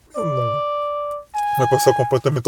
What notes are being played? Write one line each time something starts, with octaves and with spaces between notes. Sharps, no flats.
D5
G#5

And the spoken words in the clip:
não, vai passar completamente